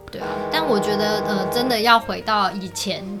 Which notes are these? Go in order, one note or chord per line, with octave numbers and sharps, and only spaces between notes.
D#3 E3 G#3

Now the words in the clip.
对啊，但我觉得呃，真的要回到以前